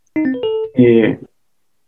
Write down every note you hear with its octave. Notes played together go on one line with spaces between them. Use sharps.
D#4
C4
B4
A4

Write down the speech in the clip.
Eh,